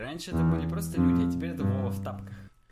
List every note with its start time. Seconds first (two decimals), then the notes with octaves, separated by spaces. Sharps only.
0.32 E2
0.96 F2
1.60 G2